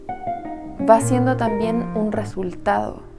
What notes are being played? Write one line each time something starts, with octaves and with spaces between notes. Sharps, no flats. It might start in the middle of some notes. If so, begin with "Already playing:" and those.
F#5
F5
D#4
C#4
A#2
A#4
F3
G#2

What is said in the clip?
va siendo también un resultado